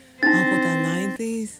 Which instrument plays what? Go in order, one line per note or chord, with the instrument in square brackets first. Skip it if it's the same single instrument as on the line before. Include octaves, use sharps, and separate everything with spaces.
[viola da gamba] C4 [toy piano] D4 D#4 [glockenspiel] A6 A#6